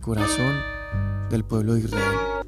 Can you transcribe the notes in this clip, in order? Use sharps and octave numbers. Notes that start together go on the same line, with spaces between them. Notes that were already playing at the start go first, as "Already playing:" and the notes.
D#4 D5
C#4 A#4